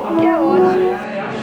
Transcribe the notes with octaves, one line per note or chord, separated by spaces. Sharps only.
E4
C#2 B2 F#3 F#4